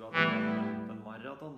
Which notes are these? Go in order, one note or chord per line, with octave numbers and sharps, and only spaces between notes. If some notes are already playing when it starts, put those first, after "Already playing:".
A2 E3 G3 B3 E4 G4